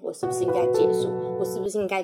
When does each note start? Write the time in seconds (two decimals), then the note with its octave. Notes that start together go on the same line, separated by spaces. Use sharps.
0.23 B2 F#4
0.42 B2
0.48 F#4 B4
0.61 B2
0.74 A4
0.81 F#3
1.00 B2
1.20 F#3
1.39 F#3